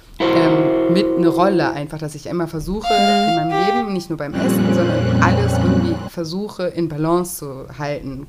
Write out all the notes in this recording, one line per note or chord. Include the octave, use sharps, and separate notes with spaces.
E4 F#4 A#4 C5
F5
G4
F2 A#2 G3 C4 C#4 F#6